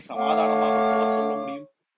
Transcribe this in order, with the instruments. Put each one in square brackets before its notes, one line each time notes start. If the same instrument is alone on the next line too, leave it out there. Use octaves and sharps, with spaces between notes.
[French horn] A3 [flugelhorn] C#5 [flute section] F5 D6 [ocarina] F#5